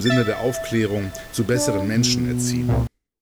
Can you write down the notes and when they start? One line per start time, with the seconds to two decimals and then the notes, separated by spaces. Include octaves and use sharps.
0.05 E5 A6
1.53 D4
1.94 B2
2.69 C2 A#2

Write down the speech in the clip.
Sinne der Aufklärung zu besseren Menschen erziehen.